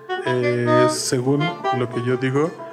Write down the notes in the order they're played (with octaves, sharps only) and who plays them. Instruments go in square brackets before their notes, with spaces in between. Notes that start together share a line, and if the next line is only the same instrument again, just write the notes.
[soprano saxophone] F#4
E4
D4
D#4
F4
G4